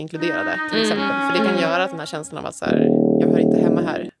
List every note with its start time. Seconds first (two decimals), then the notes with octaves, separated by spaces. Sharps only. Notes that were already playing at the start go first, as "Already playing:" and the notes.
0.17 D#4
0.97 C#4
2.66 D#1